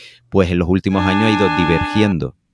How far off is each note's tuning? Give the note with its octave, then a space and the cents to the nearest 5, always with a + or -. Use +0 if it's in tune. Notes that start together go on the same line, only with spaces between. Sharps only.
D4 +15 G#5 +0